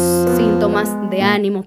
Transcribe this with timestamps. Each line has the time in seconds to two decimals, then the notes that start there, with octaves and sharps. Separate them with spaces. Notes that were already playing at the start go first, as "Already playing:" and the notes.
Already playing: F2 F3
0.27 B3
0.73 G#3
1.20 A#2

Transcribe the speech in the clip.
síntomas de ánimo,